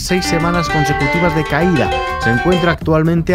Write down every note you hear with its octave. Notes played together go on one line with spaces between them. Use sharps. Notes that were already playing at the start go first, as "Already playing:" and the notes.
G4
D4
D5
D4
G4
A3
D4
A3
G4
A3
G5
F#4
C5
F#4
G5
F#4
C5